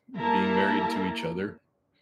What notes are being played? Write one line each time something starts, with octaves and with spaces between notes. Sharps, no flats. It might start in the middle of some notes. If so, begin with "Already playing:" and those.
G3 A#3 E4 A#4 A5 A#5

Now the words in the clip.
being married to each other.